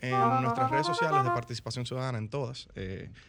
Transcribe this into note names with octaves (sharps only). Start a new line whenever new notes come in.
G4
A#3
C4
A#3
C4
D#4
F4
A#4
G4
F4